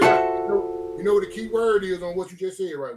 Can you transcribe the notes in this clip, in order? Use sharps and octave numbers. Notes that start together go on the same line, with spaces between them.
F4 F#4 A4 C5 E5 F#5